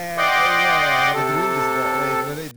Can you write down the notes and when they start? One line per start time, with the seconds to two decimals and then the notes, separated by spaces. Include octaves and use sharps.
0.18 D5 D#5 F#5 G5 C6 D6
1.14 C3 A4